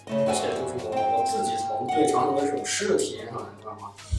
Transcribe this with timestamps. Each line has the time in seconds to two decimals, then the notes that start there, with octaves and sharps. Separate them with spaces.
0.07 C#3 A3 D#5
0.26 F2 F#4 D5 E5 G5 G#5
0.92 C4 G5
1.88 D#5 F#5